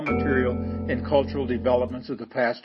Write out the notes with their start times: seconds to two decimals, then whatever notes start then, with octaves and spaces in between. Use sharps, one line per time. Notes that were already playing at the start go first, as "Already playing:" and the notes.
0.06 F1 B3 A#4 E6 C#7 D7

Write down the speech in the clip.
material and cultural developments of the past